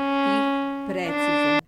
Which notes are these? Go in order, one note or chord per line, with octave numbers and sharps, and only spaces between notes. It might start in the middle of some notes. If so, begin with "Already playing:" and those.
Already playing: C#4
D4